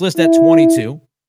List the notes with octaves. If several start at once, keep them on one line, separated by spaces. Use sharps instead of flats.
E4